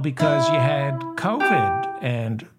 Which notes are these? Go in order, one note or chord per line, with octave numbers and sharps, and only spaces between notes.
E4
G4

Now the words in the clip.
because you had COVID and